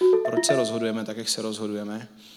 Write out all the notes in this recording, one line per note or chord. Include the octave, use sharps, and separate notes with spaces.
F#4
A4
E5
F4
E5